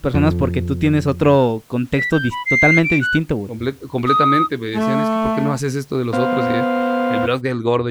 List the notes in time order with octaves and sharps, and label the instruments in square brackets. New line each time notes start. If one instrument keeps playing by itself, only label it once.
[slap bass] F2
[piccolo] B6
G6
B5
C7
D7
F#6
[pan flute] D#6
[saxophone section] A3
[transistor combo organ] B3 C5 F5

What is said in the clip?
personas porque tú tienes otro contexto totalmente distinto, güey. completamente. Me decían, es que ¿por qué no haces esto de los otros? Y el blog del gordo.